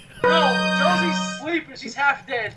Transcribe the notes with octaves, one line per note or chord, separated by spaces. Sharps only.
F#3 B4 D#5 D#6 G6